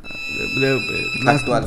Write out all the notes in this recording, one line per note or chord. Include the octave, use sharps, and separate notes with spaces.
E6 D#7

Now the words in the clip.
de- de- de- más Actual.